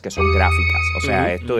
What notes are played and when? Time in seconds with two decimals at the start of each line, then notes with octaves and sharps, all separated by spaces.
0.17 E2 G4 D6 D#6 C#7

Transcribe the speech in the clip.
que son gráficas. O sea, esto